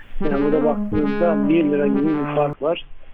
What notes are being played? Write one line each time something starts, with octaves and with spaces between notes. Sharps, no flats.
G3
G3
G#3
C4
A#3
G#3
G#3
G#3
G3
G#3
G3
G3
D3